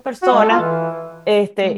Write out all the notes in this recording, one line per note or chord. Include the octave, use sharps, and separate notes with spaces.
F#4
G#3
A4
F4
E3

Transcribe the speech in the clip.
personas, este,